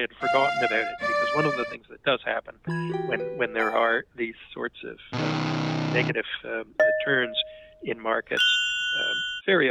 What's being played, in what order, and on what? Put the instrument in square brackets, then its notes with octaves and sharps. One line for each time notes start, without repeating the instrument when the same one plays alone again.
[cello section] F5
D5
[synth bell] E3 F4 B5 G#6
F#4 G4 G5
B4
F#5 G5 B5 E6 A6 D7
[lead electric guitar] B2 D#3
[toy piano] D#5
[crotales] F#6 F7 G7